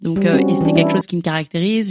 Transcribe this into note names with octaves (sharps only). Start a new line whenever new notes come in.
G3
C4 C#4 F#4
E3 D4
E4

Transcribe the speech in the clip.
Donc, euh, et c'est quelque chose qui me caractérise.